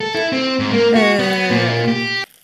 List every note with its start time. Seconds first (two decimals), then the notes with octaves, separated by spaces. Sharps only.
0.01 A4
0.15 E4
0.32 C4
0.59 G#2
0.72 A#3
0.96 F#4
1.19 B3
1.51 A#2
1.88 G4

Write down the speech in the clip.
eh,